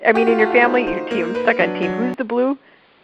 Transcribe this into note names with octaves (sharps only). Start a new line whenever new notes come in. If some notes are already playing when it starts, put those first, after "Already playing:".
F#4 G4
F4
A3 F#4
F4
D#4 C5
C5
A#3
B4
F#3 D4
F#3